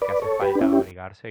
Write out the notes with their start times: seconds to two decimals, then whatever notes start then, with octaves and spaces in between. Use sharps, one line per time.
0.02 B4 D5
0.22 A4 C#5
0.41 G4 B4
0.55 D4
0.61 C#4 E4
0.73 G4